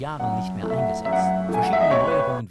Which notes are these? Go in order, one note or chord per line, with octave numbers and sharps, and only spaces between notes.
F#2 F#5
E3 A3
E5
F#5
F#2 E5
F#5
E5
E3 A3
G#5
F#5
E5
D#5
A1 C#5
B4
C#5